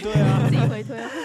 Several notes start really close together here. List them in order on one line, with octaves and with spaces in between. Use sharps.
D3 G#3 B2